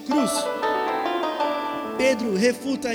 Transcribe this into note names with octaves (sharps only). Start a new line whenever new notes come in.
D4
D4
D#4
C4
F4
D#4
D4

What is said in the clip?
cruz, Pedro refuta